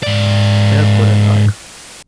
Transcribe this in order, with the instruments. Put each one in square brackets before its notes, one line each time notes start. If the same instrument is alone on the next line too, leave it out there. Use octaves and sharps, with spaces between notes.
[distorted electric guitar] G#2 D5